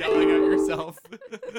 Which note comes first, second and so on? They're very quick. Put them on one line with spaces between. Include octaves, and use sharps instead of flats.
A4 G4 D#4